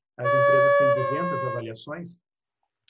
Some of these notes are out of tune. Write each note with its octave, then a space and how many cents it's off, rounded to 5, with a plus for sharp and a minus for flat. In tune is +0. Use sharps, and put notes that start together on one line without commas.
C#5 +45
C#5 -40